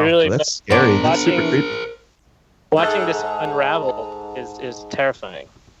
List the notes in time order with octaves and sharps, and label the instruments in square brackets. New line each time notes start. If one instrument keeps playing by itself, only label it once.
[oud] B3 D4 [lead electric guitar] A#4 C5
[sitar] G#2 G#3 A4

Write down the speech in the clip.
really That's scary. That's super creepy. watching this unravel is is terrifying.